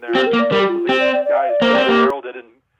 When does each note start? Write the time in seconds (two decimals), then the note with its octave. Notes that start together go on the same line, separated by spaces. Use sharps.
0.08 F4
0.15 C4 G4
0.27 A#4
0.33 A#3
0.39 D5
0.51 G3 A#4
0.60 G4
0.69 F4
0.88 C4 G4
1.00 D5
1.13 D5
1.25 D5
1.37 F5
1.50 D5
1.62 A#3 C5
1.73 C4 D5
1.85 A#3 G4